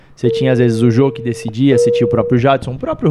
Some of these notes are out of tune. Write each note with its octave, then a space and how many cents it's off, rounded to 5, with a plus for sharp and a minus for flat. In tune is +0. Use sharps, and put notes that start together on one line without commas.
A#4 -40
A#4 +45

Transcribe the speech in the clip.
você tinha às vezes o jogo que decidia, você tinha o próprio Jadson, o próprio